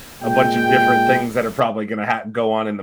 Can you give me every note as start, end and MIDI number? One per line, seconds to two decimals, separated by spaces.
0.21 1.22 46
0.21 1.22 56
0.21 1.22 79